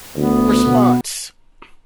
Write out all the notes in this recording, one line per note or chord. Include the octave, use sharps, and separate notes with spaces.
D2 B3
B2